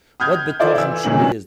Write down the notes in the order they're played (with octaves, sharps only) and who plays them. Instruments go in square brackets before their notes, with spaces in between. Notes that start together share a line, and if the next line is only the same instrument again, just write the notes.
[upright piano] D#6 F6 G6 G#6
E4 F4 A4 C5 D5
E3 E6
G1 A#2 D#3 C#4 F#7
C3 F#3 C#4 D4